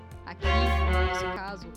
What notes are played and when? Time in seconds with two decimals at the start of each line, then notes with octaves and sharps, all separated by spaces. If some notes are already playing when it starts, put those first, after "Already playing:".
0.44 D2 F4 G4 C#5
0.86 F#3